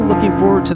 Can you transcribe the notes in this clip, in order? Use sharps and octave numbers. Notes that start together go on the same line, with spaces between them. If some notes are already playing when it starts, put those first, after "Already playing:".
Already playing: E1 D2 C#3
F3
C#3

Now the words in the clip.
looking forward to